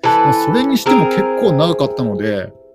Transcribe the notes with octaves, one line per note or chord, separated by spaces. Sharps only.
E3 A4 B4
C4 G#4 A#4